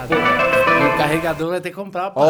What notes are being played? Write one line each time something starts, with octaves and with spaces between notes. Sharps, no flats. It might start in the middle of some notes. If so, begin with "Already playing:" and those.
E3 B3 E4 D5 F#5
D5 F#5
C5 E5
C5 E5
E3 B3 E4 B4 D5
A4 C5